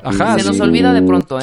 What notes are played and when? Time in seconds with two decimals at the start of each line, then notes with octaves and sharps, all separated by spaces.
0.09 G2
0.27 A2
0.44 G2
0.62 E2
0.79 F#2